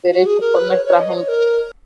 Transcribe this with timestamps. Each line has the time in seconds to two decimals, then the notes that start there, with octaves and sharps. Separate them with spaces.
0.12 F#4
0.26 G#4
0.40 A#4
0.56 B4
0.70 C#5
0.85 C#5
0.99 D#5
1.14 C#5
1.28 A#4